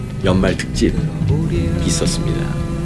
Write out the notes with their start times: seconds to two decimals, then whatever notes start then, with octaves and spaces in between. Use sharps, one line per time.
0.23 A1 G2
0.41 A3 A#3
0.74 D1
0.97 D#3 E3
1.21 G2 D#3
1.55 F2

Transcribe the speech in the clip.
연말 특집 있었습니다.